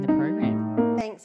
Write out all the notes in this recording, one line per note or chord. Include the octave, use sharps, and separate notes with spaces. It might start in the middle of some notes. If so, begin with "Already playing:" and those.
Already playing: G3
D#4
A2
A#3